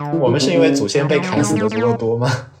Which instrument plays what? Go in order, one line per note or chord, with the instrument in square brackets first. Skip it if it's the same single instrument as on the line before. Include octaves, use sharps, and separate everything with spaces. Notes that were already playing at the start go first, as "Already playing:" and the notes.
Already playing: [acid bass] D3
[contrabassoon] E3
F3
C3
C#3
[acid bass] D#3
F3
F#3
[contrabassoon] D3 [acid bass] G#3
[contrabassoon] D#3
[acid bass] A3
A3
A#3